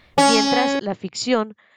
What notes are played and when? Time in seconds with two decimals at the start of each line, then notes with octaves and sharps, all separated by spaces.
0.18 C#4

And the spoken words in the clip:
mientras la ficción